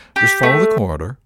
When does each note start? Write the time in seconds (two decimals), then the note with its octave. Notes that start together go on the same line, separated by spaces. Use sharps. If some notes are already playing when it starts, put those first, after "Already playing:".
0.16 G4
0.43 A3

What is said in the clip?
Just follow the corridor.